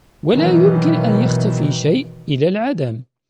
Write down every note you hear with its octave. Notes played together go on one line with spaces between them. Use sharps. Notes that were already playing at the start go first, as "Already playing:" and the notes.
B2 D#3 E3 F#3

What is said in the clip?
ولا يمكن أن يختفي شيء إلى العدم